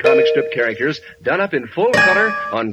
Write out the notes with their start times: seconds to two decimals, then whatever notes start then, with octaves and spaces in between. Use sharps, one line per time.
0.04 A#4 D#5 D#7
1.94 D5 G#5 A#6